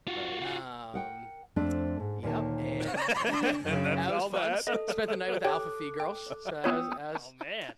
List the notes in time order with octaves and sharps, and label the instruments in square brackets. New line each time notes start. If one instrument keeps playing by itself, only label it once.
[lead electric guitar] F4 F#4
[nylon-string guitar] A#4 F#5 G5
F2 A3 C4 D4
G#2
D2 A#2 D#3 A#4 C#5 A5
[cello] D4
F#2 C#3
[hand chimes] A4 [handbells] D#5
[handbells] G4 C#5 G5 [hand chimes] A4 D6 F#6
[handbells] G5
[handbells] B3 F4 C#5 [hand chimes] G5 D#6 E6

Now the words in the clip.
Nice. Um, Yep, and, and that's that was all fun. that. Spent the night with the Alpha Phi girls, so that was, that was oh man,